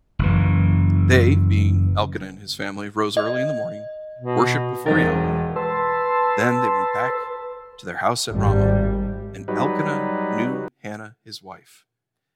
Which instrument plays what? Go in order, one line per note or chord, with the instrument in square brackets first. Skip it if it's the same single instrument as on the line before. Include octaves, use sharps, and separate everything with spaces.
[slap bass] F#1 E3
[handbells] D#5
[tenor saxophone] B2
[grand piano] E1 A6 [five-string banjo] C4 D#4 A#4
[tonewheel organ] B4 A5 C6 E6
[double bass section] G#1 G3
[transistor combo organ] F#3 G3 D#4 B4